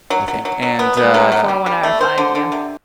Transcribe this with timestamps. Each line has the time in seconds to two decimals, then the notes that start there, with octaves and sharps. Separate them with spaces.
0.10 F#3
0.28 F#3
0.45 F#3
0.62 F#3
0.79 B3
0.97 B3
1.14 F#3
1.32 F#3
1.49 G3
1.66 G3
1.83 A3
2.01 C5
2.18 D3
2.35 D3
2.52 C3